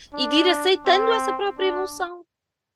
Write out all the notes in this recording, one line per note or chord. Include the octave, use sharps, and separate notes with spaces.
D4
C4
D4